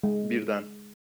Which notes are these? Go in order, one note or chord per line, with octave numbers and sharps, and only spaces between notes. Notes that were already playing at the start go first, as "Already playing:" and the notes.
G#3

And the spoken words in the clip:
birden